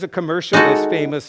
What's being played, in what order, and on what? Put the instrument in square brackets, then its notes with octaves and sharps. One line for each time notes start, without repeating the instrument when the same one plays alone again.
[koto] G#3 D#4 F#4 A4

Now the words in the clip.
the commercial is famous